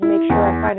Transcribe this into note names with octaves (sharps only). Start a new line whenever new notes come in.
E4
E2